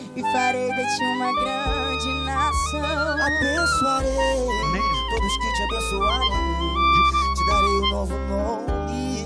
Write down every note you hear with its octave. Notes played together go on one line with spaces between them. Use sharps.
A5
G5
G5
G#5
A#5
B5
C#6
D6
D#6
D6
C#6
D#6
D#6
F6
F#6
G#6
A#6
A6
F6
E6
A#5
B5
C#6
C#6
C6
A#5
B5
C6
B5
A#5
D#6
D6
C6
C6
B5
C6
D6
D6
C#6
C#6
D6
C#6
C6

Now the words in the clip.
e farei de ti uma grande nação. Abençoarei Amém. todos que te abençoarem. Te darei um novo nome